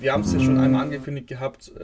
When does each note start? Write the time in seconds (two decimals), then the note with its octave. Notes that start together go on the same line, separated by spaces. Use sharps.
0.15 G#2
0.26 F2
0.36 C3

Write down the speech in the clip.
Wir haben es ja schon einmal angekündigt gehabt.